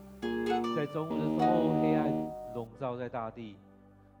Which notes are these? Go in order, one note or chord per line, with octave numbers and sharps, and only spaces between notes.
A#2 G#4
G#4 A4 F#5
D5
D#2
D#4 F#4